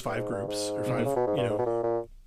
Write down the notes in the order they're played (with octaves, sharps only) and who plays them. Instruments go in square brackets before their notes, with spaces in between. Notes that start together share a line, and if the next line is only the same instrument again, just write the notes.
[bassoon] G2
G#2
G2
G#2
C#3
B2
G#2
G2
G#2
B2
A#2
A#2